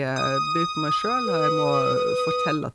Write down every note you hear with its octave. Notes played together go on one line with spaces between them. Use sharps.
D#6
B4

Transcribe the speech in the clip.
eh, by på meg sjøl, og jeg må fortelle